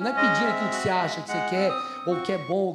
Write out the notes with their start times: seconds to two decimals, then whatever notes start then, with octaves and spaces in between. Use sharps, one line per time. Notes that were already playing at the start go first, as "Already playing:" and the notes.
Already playing: C#4
0.17 G#3 D#5
0.44 C4 E5
0.72 F#4
1.00 G#3
1.28 G#3 F#5
1.56 C4
1.69 D#6
1.83 C4
2.11 F#4 C#6